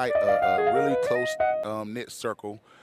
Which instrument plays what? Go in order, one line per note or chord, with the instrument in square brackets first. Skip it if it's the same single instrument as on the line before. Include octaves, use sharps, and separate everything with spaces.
[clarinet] D5
[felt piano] D#5
[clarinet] D5 [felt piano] F5
[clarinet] F5 [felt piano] F#5
[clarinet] G#4
[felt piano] F5
[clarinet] A#4
B4
D5
D#5
[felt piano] D#5 [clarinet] F#5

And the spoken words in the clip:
a, a really close um, knit circle.